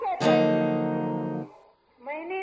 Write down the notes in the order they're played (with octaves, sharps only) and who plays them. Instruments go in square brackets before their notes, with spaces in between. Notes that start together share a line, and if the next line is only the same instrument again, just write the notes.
[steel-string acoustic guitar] D3 F3 F#3 A#3 D#4